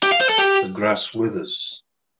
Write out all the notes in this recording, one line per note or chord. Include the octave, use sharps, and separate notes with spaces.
G4
F5
C5
A4
G4